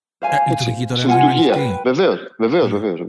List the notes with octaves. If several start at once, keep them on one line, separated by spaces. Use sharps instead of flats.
C5 F5 G#5
F4 F#5 G#5
B4 G5